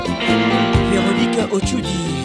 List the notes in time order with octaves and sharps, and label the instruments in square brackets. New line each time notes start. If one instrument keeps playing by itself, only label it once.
[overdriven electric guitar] F3 A#3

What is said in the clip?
Véronique ochudi